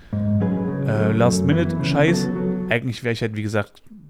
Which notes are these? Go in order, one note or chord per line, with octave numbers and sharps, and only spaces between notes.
G#2
F#3 C#4 G#4 B4
C#3
F#3 A3
F#2
E3 B3 E4
C#3
F#3 B3 F#4 A4
F#3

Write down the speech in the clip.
äh, Last-Minute-Scheiß. Eigentlich wäre ich halt, wie gesagt,